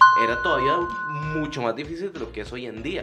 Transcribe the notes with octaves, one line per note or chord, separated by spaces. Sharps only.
C6 F#6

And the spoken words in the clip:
era todavía mucho más difícil de lo que es hoy en día.